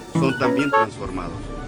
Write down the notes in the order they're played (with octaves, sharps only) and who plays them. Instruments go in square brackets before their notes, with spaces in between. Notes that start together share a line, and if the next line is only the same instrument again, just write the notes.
[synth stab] G#2 C#3 E3
F#6
C#4 B4 A#5
F6
[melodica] A4 C#5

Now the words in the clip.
son también transformados.